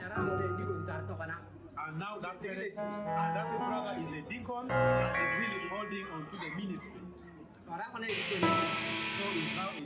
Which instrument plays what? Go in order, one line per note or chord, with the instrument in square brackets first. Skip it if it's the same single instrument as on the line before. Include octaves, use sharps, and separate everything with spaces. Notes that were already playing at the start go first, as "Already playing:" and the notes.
[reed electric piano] C#2 G2 F#4 D#6 F6
[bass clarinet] G#3
E3
A#4
B3
[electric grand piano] B1 C5 G#5 F6
C#6 G#6 A#6 B6 C#7 D7
[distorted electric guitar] A2 F3
[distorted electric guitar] F#3 A3 [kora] E4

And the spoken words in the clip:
era ngole di ko ntar to kana And now that very, and that brother is a deacon and is really holding on to the ministry. So ara kana di ko mam na ko So he's now a